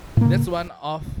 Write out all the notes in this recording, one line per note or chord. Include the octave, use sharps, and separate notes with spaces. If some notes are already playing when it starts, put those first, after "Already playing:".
A2 C#3 A#3